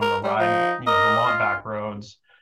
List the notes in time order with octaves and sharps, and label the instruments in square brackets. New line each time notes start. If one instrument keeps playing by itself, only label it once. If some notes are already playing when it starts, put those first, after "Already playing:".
[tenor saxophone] A#4
G3
[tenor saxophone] F3 [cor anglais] D#4
[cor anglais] A#4 [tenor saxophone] D#5
[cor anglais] F4